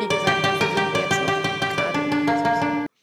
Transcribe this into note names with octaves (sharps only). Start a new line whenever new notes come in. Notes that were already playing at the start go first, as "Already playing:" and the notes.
Already playing: G4 A#4
D5
G4
G4
A#4
G4
D5
G4
G4
G4
G4
D5
D4
D4
A#3
A#3
D4